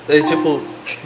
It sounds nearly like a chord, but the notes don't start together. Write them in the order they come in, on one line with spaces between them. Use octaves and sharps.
D#4 G5 F4 C5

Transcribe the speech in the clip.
É tipo,